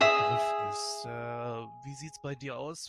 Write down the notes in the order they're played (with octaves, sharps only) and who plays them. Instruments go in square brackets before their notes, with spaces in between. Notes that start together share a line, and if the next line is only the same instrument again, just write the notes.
[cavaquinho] G#4 E5 D#6